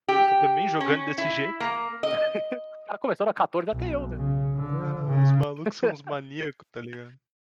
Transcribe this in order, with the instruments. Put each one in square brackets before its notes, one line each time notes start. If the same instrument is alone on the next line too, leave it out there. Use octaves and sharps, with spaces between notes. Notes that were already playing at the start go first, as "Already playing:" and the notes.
[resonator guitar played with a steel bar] G4
C#4
E4
A#3
D#5
[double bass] B1
C#3
D3
C#3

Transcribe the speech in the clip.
Louco é bom. Também jogando desse jeito. O cara começou na 14, até eu, né? Ah, os malucos são uns maníacos, tá ligado?